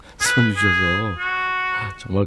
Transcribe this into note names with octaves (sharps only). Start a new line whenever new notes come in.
G#4
B4
G#4
F#4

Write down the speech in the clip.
써주셔서 정말